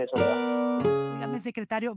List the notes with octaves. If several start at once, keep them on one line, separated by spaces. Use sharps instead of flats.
B3 A#4 D5
C#3 G#4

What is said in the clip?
de Soledad. Óigame, secretario,